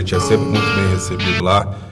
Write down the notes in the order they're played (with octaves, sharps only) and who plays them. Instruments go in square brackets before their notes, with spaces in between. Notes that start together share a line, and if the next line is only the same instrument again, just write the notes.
[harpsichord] D3
C#3
[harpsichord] D3 [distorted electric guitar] A#3
[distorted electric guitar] G#3
A3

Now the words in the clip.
gente é sempre muito bem recebido lá.